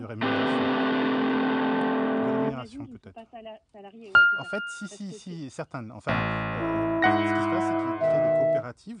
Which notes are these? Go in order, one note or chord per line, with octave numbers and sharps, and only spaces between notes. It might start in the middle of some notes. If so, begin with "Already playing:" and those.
A3 C4 D4 G4 A4 B4
F6
A1
E4
G#2 F#5 A#6
B2 D#3 E5